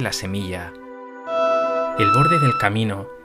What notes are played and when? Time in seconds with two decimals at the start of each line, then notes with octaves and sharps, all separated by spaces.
1.30 E5
1.99 E6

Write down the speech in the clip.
la semilla. El borde del camino,